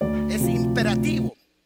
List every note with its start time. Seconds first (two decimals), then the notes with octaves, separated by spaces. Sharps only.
0.01 D2 D5
0.40 C3 F3
0.79 D2